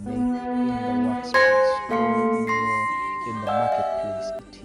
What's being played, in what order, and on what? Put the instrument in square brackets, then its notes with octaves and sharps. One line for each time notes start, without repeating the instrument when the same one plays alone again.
[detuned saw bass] B3
[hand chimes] C5 G#5 [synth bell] C6 [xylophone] G#6 A#6 C#7
[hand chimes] A3 A#3 A4 F5 C6 C#7
C6 A#6 C7
D5 D#5 F5 F#5 G#5 E6
E5